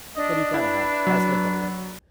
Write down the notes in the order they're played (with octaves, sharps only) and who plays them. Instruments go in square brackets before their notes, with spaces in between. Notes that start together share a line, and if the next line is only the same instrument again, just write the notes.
[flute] D4 [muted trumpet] D#5
[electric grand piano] E4 [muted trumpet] B4
[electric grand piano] F#3